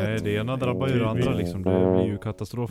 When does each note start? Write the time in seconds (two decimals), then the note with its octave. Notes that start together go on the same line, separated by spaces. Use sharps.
0.09 E2
0.61 F#2
1.13 F2
1.66 F#2